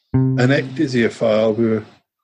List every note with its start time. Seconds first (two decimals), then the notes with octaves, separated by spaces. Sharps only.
0.14 C3